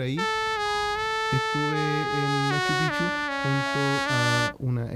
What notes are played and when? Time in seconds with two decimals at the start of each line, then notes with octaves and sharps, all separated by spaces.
0.18 A4
0.57 G#4
0.96 A4
1.74 G#4
2.51 F#4
2.91 D4
3.29 C#4
4.07 D4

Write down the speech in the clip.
ahí, estuve en Machu Picchu junto a una